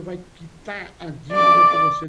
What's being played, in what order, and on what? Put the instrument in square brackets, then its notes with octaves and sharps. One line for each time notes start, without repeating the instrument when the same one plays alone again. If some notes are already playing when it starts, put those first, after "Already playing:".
[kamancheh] D5 D6